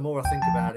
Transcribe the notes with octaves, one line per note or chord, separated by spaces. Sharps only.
D2 G5
F3 A5